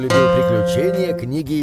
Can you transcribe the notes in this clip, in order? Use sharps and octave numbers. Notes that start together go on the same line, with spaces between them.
F3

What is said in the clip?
любил приключения, книги